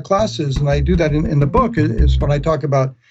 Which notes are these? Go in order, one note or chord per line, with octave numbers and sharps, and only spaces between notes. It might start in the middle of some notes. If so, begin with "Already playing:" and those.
A#2
C#3
C#2
E3
F1
D#4
F3
A#3
A#2
C2
G1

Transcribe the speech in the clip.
classes and i do that in, in the book is when i talk about